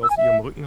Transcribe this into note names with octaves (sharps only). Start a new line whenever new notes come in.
E6
G#5
E5